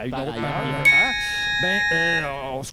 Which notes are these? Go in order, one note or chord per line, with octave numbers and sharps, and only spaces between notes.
D3
G#5 A#6 C#7